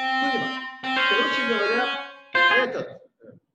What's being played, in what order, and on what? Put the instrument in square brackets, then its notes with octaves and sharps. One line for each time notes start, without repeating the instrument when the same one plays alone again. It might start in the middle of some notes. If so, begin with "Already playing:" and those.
Already playing: [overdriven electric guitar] C4
C4
[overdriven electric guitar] C#4 [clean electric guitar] C5
[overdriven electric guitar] F4 [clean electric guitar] C5
[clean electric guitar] G#4